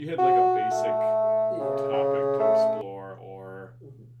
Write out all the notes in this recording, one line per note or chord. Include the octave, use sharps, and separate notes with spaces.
F#4
A3
C#3
C#3
A3